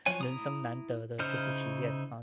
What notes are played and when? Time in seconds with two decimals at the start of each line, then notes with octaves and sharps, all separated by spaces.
0.06 F3 F#3 C#5 G#5
0.21 E4 A#5 D#6
1.19 C#3 D#4 E4 C5 F6